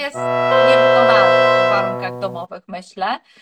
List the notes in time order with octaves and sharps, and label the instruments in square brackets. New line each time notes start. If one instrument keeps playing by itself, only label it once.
[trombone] B2 [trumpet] E5
[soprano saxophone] C5